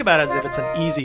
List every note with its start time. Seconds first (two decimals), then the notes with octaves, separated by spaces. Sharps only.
0.10 C5
0.26 F4 D5
0.35 D#5
0.43 F4 F5
0.52 D#5
0.59 A#4
0.76 A#4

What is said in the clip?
about it as if it's an easy